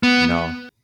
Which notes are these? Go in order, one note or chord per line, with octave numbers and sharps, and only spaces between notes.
B3